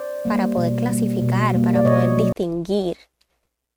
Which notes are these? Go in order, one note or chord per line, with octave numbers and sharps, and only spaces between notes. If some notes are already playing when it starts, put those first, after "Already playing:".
Already playing: C5 D5
G3 A#3
B2
G3 A#3
B2
G3 A#3
D5
B2 C#5 D#5
F#3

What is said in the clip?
para poder clasificar, para poder distinguir.